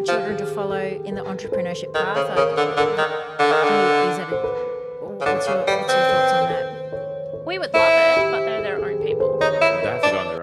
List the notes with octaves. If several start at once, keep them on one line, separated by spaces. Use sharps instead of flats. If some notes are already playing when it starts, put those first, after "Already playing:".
Already playing: G4
F3
G#4
A4
B4
B4
C5
D#3 A4
C#3
C#3 A#4
D3
D3 A#4
D#3
D3
D#3
D3
C5
B4
C#3
D3 C#5
C#3
G3 B4
C4
B4
B4
C5
C#5
C#5
E4 C5
G4
G#4
G#4
A4
B4
C5
D#4 C#5
E4
B4
D4